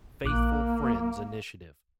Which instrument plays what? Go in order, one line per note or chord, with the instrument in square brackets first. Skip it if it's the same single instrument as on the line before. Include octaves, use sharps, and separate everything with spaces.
[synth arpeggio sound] A#1 D6 F#6 [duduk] A#3